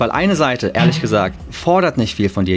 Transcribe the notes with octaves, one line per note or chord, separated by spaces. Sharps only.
E3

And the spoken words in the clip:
Weil eine Seite, ehrlich gesagt, fordert nicht viel von dir.